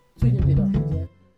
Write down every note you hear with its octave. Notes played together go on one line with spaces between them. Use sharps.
B2
F2 C#3
G3
D3 E3
F2